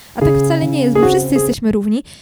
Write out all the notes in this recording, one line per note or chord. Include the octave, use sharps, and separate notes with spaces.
C#3 G#4
C#3
G#4
C4 F#4
G#4